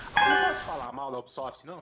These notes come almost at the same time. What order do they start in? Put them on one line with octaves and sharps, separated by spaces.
G#5 C5 G4 F#5 D5